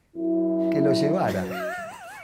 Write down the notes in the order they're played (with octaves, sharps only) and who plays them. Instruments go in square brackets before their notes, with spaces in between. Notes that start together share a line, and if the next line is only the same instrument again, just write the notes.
[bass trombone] F#2 [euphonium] E4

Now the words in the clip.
que lo llevara.